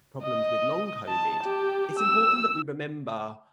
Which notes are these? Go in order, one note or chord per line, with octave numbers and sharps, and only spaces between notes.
D#5
A5
G4
E6